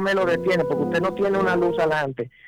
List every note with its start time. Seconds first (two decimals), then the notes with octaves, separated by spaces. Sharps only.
0.19 F2 C3 F3 A#3 B4
0.74 G#2 F3 G#3 B3
1.30 G#2 F3 A3 A#4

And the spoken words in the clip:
me lo detiene porque usted no tiene una luz adelante